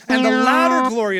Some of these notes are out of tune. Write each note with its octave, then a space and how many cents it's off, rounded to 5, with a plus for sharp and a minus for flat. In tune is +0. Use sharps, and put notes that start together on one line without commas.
C4 -30